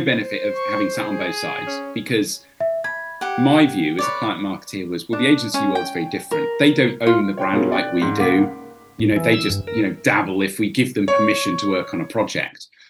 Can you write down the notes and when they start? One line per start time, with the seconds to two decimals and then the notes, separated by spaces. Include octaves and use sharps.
0.13 C5
0.55 C#6
0.93 G#4
1.67 C#4
2.61 E5
2.84 B5 G#6
3.21 G4 F#5
3.99 B4 C#5 D5
5.13 D4
5.54 C#4
5.75 G5
6.31 A#4
7.07 F4
7.37 C#5 G5 C6
7.53 B2 C#4 E4 F4 G#4 A#4
7.72 D5 G5 F#6
8.02 G#2 C6
8.17 C#2 A#3 F#5 D6 B6
9.00 A2
9.16 E3
9.34 E6
9.50 G2
9.67 A#4
11.08 C#5